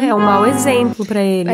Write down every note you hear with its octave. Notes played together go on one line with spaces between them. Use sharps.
G#2 D#3 F#3 B3 G#4
G#2 D#3 F#3 B3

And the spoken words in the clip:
Uhum. É um mau exemplo para eles.